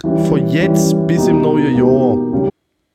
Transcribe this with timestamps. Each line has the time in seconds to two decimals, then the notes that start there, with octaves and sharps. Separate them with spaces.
0.04 E3 G3 C#4
0.60 E3 G3 C#4
1.17 B2 A#3 D#4 G4
1.75 B2 A#3 D#4 G4
2.32 C#3 G3 C#4 G4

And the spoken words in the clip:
von jetzt bis im neuen Jahr